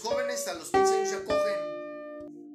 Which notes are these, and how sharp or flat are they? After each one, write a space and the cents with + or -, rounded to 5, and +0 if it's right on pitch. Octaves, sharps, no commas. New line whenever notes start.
C#5 +35
G4 -30
D5 +35